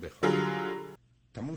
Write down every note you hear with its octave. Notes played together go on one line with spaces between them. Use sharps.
D3 F#3 G3 F4 G#4